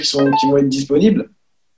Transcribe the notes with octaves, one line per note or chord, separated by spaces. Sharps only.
D#5
C5
A5